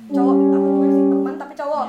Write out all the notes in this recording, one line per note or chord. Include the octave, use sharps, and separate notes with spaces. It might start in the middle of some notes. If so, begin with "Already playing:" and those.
G3 C#4